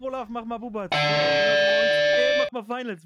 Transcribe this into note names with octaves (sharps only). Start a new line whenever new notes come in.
D5 F#5